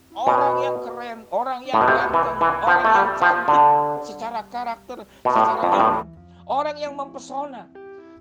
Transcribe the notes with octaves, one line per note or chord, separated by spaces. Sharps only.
B2
A2
B2
C3
E3
E3
F3
A3
G3
F3
D3
B2
A2
F2
G2
A2